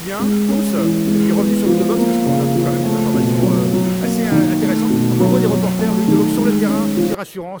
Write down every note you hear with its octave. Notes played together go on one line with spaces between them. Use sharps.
G#3
C#4
E3
G#3
B3
F3
A#3
C#3
F3
A3
B2
F#3
F#3
A#3
D#3
A3
B2
F#3
F#3
A3
D#3
G#3
C#4
F3